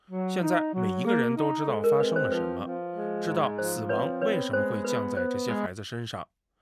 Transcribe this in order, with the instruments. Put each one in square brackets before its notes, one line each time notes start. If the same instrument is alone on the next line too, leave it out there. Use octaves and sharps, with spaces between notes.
[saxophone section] F#3
D#4
F#3
[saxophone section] A#3 [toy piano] G#4
[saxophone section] D#4
[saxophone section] G#3 [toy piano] A4
[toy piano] A#4
[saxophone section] C4 [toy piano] B4
[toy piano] C5
[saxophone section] F3 [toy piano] B4
[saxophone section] F3
G#3
G#2
[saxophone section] F3 [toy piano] C5
[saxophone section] C4 [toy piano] B4 C#5
[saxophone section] B3 [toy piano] B4 C#5
[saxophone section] G#3 [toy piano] C5
[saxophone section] B3 [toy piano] B4
[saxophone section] B3 [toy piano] C5
[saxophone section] G#3 [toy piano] B4